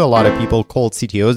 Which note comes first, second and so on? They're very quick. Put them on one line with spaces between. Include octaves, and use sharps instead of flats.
A3 E3 C4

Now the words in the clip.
A lot of people call CTOs.